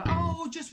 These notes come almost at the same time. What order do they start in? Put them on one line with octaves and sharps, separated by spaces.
G#2 B2 F2